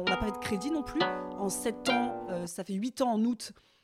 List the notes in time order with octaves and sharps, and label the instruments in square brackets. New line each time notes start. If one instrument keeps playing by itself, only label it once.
[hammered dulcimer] B3 G#4 [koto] A#4
[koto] F#3 B3 [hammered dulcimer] D4
[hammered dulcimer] A#2 A5 [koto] F5 G5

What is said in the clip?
On n'a pas fait de crédit non plus. En 7 ans, euh, ça fait 8 ans en août,